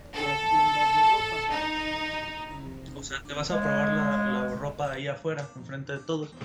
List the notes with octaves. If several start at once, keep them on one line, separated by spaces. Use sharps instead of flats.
A4
D#4
G#3